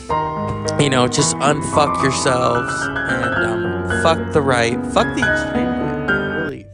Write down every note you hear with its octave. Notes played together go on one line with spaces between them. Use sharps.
D#3 A#5 C6
G#2
D#3
B3
E3 B5 C#6
C3
F2 B5 C#6
C6 D6
E3 C#6 D#6
C#3 D6 E6
D6 E6
C#3 E6 F#6
E6 F#6
C#3 F6 G6
F#6 G#6
C4 F6 G6
E6 F#6
G#6
F3 F6 G6
F#2
A#3 F#6 G#6
A#3
C#3
B3
C#3 G#6
D#4 F#6 G#6
B3
D3
G3 F6 G6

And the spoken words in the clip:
you know, just unfuck yourselves and um, fuck the right, fuck the extreme right. Really,